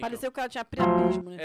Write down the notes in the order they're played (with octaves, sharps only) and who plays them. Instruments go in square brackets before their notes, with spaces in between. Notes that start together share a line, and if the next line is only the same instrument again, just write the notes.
[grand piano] D2 F#3 C6 [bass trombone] F3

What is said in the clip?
Pareceu que ela tinha priapismo, né?